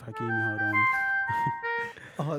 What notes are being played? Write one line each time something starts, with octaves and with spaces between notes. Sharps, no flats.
A4
G5
G5
C6
G5
A#5
A#4